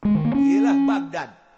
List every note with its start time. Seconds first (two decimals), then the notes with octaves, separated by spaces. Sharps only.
0.05 G#3
0.15 D#3
0.25 A#3
0.35 C#4